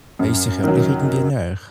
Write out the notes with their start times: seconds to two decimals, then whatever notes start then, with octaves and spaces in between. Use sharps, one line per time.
0.19 F#2
0.64 D#3 F#3